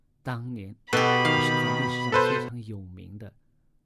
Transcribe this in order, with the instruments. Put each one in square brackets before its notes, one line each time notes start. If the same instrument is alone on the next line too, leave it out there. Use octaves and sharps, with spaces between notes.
[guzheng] B2 G4 [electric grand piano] A4 [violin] B5
[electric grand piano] D#3 [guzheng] F5
[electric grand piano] A4 B4 C5